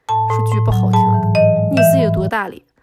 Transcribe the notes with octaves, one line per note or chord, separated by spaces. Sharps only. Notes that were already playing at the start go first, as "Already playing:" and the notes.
A2 A5
A2
A2
F#3
G#2 A5
E3
E3 D#5
G#3
E3 E5
G#2